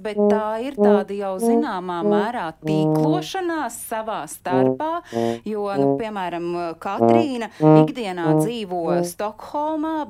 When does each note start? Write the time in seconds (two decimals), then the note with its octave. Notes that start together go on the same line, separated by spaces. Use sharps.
0.16 G#3
0.79 G#3
1.40 A#3
2.02 G#3
2.65 D#3
4.51 C3
5.13 A#2
5.75 C#3
7.00 A#2
7.62 D#3
8.24 D#3
8.86 F3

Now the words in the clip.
bet tā ir tāda jau zināmā mērā tīklošanās savā starpā, jo, nu, piemēram, Katrīna ikdienā dzīvo Stokholmā,